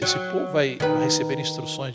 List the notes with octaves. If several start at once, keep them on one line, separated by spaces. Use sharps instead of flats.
F#3
D#3 B4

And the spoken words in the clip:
esse povo vai, vai, receber instruções